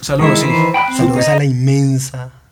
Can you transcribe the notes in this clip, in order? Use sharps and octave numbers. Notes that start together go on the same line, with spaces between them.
D#3 G#3 E4 E5
D#3 E3 B4 C5
G5 B5 D#6 F#6
C4
D#4 D#5